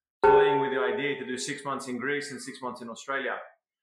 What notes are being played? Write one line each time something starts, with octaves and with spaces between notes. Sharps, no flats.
G4 G#4 B4 C5 G5 A5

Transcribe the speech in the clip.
toying with the idea to do six months in Greece and six months in Australia.